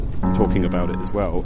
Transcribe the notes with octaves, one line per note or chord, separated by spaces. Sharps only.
F#2